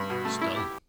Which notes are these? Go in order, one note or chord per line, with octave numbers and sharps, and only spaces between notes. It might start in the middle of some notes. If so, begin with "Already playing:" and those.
Already playing: G2
B2
A3
E4
G4